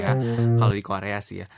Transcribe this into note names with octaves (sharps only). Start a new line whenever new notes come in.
C3
A#2
A#2